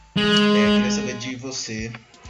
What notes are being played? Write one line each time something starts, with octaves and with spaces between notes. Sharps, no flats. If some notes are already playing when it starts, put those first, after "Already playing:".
G#3